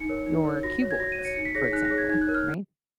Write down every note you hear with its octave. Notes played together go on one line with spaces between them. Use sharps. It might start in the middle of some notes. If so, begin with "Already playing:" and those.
Already playing: D#4 C#7
A#4 C#5
D#4
A#4 C#5
F#4 A#6
C#5
G#6
F#4 A#6
D#7
C#5
C#7
D#4 C#7
B6
G#4 C#5 A#6
B6
D#4 F#6
A#6
G#4 C#5
G#6
D#4 G#6
F#6
A#4 C#5
F6